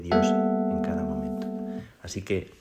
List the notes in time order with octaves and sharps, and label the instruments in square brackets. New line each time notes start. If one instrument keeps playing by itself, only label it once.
[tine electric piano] G3 A#3 B3 A4 E5 F#5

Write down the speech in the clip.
Dios en cada momento. Así que